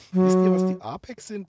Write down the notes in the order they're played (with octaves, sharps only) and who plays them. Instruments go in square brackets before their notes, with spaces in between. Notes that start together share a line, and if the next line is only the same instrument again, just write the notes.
[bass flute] F#3